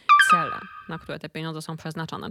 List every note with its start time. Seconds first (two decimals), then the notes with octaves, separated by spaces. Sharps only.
0.09 D6
0.19 G6
0.30 D#6